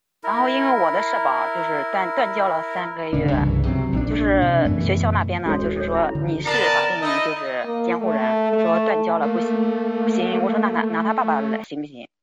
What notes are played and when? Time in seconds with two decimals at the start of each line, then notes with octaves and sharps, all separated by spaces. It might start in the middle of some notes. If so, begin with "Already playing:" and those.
0.24 E4 A#4
3.13 D1 C#3 D4
3.31 C2 G2 C#3 E3
3.66 C3 F#3 C4
3.92 A#1 C4 D4
4.39 C3 D4
4.65 F#2 B2 E3 A3
5.46 D1 G#3 C#4 F#4 A4 C#5
5.77 A4 C#5
5.95 E4 B5
6.15 D3
6.45 B3 A#4 D5 A5
7.01 D#4 E4 D#5
7.64 A#3
7.99 A3
8.53 A3
9.22 A3 A#3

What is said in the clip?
然后因为我的社保就是断断交了三个月。就是学校那边呢，就是说你是法定就是监护人，说断交了不行，不行。我说那拿拿他爸爸来行不行？